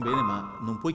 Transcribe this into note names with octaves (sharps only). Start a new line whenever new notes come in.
E6
D#6
C6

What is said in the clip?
bene, ma non puoi